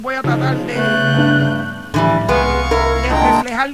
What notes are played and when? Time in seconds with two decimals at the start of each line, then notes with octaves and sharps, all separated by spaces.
0.24 C#3 F3 D#4 F4
0.75 A3 B3 F#6 G6
1.14 G2 B3 D4
1.94 A2 D3 E3 F3 G3
2.29 C2 G#3 B3 F5 C#6
2.71 E4 A#4
3.09 A#2 D3 G#3 G5 A#5